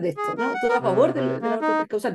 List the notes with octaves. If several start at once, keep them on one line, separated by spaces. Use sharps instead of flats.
G#4
A#4
F#5
A#4
C3
C3
A#3
D#4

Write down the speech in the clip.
de esto, ¿no? Estuvo a favor del, del aborto tres causales.